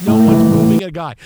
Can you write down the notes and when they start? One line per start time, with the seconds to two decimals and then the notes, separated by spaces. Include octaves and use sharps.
0.07 A2
0.28 E3
0.50 A2